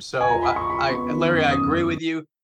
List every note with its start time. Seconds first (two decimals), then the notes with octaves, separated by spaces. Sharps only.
0.21 G#5
0.29 F4 A#5
0.43 B5
0.50 F4
0.56 C#6
0.70 F4 B5
0.90 B3 C#6
1.10 D#3
1.30 F#2
1.50 F#2 D#6
1.70 F#2